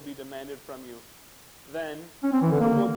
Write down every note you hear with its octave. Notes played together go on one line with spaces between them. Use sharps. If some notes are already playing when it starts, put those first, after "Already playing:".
C#4
C4
E3
D3
A#3